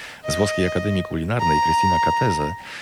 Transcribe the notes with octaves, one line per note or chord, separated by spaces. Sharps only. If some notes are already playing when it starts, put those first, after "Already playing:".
D#5
A#5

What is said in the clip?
z Włoskiej Akademii Kulinarnej, Krystyna Kateze.